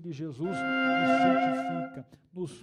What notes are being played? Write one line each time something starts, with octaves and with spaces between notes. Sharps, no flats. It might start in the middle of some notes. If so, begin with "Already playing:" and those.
C4 F5